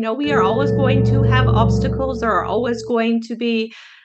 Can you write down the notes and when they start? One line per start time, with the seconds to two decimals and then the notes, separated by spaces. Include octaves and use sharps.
0.24 C#2 A#2 F#3 A4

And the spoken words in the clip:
know we are always going to have obstacles are always going to be